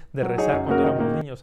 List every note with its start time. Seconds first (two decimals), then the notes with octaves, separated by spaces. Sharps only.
0.22 F#3
0.38 D#4 G#4 C#5
0.53 F#2
0.68 C#3 A#3 F#4 A#4
0.84 D#3
0.99 A#3 D#4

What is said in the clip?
de rezar cuando éramos niños.